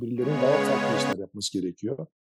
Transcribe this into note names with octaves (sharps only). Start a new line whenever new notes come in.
C#3 G#3 B3 C#5